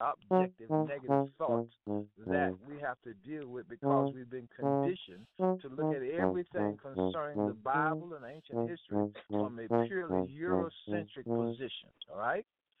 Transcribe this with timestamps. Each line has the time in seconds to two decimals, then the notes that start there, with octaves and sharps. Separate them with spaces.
0.30 F#3
0.70 D#3
1.09 C#3
1.48 A#2
1.87 G#2
2.26 F#2
3.83 C#3
4.62 C#3
5.40 F#3
5.79 D#3
6.18 F#2
6.57 G#2
6.96 F#2
7.36 G#2
7.74 D#3
8.53 A#2
8.91 G#2
9.31 G#2
9.70 A#2
10.10 F#2
10.48 F#2
10.87 G#2
11.27 A#2